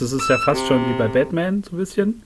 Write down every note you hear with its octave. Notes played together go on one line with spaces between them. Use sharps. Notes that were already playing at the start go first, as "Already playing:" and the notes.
E6
C3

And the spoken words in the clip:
Das ist ja fast schon wie bei Batman so ein bisschen.